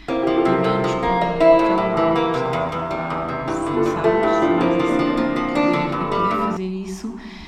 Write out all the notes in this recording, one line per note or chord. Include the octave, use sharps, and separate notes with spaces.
A#3 C4 E4
F3 E4 G4
F4 A4
C3
G4 A#4
C3 A4 C5
F3
A#3
A#3 A#4 D5
E4 C5 E5
A2 A4 C5
A2 G4 A#4
E3
A#3
C3
E2
E2
G3
E2
C3
G2 E4 G4
D3
F4 A4
G2
A3 F4 A4
G2 E4 G4
F3 D4 F4
A#3 C4 E4
F3
A#3 D4
F3
C4
F3 A#3
F3
D4
D3
G2
G3
G2 A3